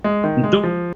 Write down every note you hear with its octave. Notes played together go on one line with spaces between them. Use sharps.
G#3
D#3
G#3
F3